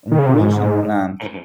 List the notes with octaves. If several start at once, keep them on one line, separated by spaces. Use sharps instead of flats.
D#3
C#3
C3
A#2
G#2